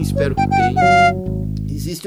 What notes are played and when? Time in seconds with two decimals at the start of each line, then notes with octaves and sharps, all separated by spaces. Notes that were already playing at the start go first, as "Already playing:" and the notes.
Already playing: G1
0.16 C#5
0.37 G1 G5
0.51 G5
0.60 F#5
0.76 F#5
0.81 F#3 F5
1.26 G#1